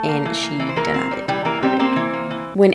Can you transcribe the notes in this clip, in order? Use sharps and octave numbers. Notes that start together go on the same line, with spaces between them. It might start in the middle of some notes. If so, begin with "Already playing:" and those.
Already playing: A3 A4
A#3
E3
A#3
E3
C5
E3 A#3 A#4
C4
G3
E3 G3 G4
E3 A#3 A#4
G3 C4 G4
A#3 C4 C5
E3
A#3
E3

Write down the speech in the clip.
and she denied it. Right. when